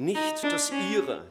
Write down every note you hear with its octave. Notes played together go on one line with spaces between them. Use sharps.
D#4
D4
C#4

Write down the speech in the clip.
nicht das Ihre.